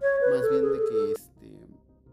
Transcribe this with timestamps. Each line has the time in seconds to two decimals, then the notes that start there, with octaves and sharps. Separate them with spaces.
0.02 C#5
0.21 B4
0.42 A4
0.62 G#4
0.79 A4
0.93 A4